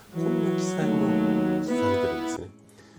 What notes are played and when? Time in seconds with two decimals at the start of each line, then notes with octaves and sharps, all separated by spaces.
0.13 E3 F#3
0.81 D#2 A3
1.67 B3 E4 B4